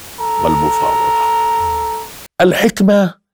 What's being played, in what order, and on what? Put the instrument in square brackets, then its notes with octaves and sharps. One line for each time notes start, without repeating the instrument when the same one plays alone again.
[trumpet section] A4 A#5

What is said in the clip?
والمفاوضة. الحكمة